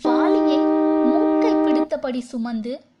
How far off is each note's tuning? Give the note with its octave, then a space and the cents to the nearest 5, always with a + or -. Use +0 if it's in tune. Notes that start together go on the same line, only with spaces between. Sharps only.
D#4 +0 G4 +0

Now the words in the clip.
வாளியை மூக்கை பிடித்தபடி சுமந்து